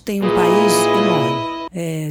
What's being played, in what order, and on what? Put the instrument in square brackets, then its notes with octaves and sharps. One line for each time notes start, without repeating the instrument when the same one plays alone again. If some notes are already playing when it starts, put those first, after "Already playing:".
[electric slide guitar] A#2 [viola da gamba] E4 B4 D#5 [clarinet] G#4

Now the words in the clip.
tem um país enorme, é,